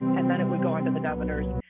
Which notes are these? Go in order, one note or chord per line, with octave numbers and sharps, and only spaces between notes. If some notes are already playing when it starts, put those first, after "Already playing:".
Already playing: C3 E3 G3 C4
C2 A#2 F#3 B3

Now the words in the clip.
and then it would go onto the governor's